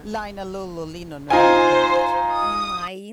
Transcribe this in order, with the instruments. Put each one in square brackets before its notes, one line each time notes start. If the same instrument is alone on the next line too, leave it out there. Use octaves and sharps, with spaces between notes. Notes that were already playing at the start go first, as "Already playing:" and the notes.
[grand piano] D#4 F4 G#5 [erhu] C5
[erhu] D#6